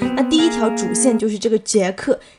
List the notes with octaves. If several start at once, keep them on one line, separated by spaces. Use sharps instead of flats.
B3 C4
A#3 G#4 A#4 F5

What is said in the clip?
那第一条主线就是这个杰克。